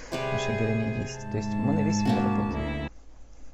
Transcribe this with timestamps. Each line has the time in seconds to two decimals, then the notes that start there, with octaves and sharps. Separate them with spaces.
0.12 C3 G3 G#4 B4
1.18 G#2 A5
2.05 A#3 C#4 F#4
2.48 D2 E4